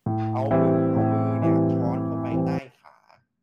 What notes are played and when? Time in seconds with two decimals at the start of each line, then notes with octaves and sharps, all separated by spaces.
0.06 A2
0.51 E3 G3 C4 E4
0.96 A2
1.42 E3 G3 C4 E4
1.86 A2
2.32 E3 G3 C4 E4